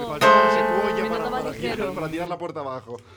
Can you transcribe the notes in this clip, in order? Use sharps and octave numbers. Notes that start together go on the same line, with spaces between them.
G#3 A3 C5